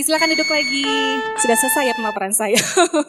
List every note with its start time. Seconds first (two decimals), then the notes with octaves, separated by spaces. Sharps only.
0.18 C#7
0.86 A4
1.38 A5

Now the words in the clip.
Silakan duduk lagi. Sudah selesai ya pemaparan saya.